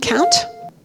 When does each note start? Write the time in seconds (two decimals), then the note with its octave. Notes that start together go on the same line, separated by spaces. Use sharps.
0.06 A#4
0.12 A4
0.18 F5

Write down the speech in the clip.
count